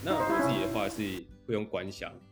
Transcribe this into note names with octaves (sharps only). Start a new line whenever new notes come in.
D#4
C5
E4
C#4